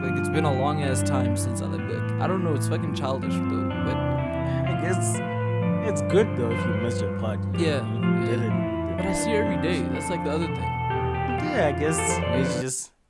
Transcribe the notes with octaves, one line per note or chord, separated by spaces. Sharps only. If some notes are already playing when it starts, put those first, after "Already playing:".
Already playing: G2 D3 F3 F4
G2 D3 F3 G4
G2 E3 D4
G2 E3
A2 E3 B3
A2 E3
G2 F3
G2 F3 C4
E2 C3 E3 D4
E2 C3 E3 E4
A2 F3 F4
A2 F3 B4
G2 D3 F3 D5
G2 D3 F3 C5
C5
G2 F3 B4
G2 F3
A2 F3 G4
A2 F3 F4
F2 E3 E4
F2 E3 D4
F2 D3 F3 C4
F2 D3 F3 A4
E2 B2 A4
E2 B2 G4
G4
G4
F2 E3 F4
F2 E3 G4
A4
C5
D5
F2 D3 F3 B4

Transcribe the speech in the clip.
Like, it's been a long ass time since I left. Like, I don't know. It's fucking childish though. But I guess it's good though if you miss your partner. Yeah, And if you yeah. didn't, then but I see her every day. issue. That's like the other thing. Yeah, I guess Yeah. you just